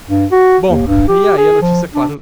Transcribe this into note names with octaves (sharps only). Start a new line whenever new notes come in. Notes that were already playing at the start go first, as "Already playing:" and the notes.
G2
F#4
D#2
G2
G4
G#4
F3
D4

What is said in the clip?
Bom, e aí a notícia, claro,